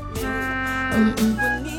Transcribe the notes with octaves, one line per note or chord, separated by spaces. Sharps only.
C4
G#5